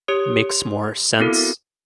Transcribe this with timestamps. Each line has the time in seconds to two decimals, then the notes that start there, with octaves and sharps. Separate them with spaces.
0.08 G4 C#5 D#6
0.49 C6
1.19 B3 C4 E4 F#4 A4 A#4